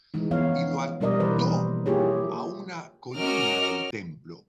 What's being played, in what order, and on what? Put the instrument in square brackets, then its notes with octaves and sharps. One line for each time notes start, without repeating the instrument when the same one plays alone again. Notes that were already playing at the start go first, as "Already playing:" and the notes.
[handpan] E3 G#3 D#4
F3 B3 C#5 F5
B2 G3 D4 A#4 D5 D#5
E3 B4 C5
B2 F3 A#3
A#3 E4 F4 G4 G#4 C#5
[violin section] C#4 F#4 A#4 D#5 D6 F6